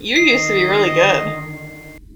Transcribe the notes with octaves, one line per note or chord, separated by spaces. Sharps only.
D3 D#3 D#5 C7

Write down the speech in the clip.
You used to be really good.